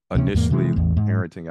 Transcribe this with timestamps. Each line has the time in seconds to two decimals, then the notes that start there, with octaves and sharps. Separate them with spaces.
0.15 D2 C3 C#4
0.35 E2 G#2 A#3
0.51 C3 E3 G#3
0.76 A1 E2
0.97 G#2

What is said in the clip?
initially, parenting